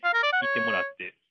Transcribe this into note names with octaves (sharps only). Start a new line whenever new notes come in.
F5
A#4
D5
F#5
C#5